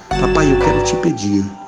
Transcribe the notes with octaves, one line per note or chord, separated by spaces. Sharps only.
G1 F#3 F#5 A6 E7
B4 D5 A#5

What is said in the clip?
Papai, eu quero te pedir